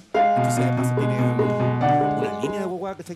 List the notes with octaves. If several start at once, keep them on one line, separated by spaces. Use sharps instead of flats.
G#3 F5
B2
B2
B2
G#3
B2
G#3
B2
D3 D5 F#5
G#3
G#3
G#3